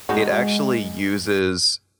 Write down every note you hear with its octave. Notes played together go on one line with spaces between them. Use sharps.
G#3 D#4 F#4